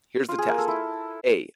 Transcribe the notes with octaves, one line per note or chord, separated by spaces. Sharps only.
F4
G#4
A#3
A4
E4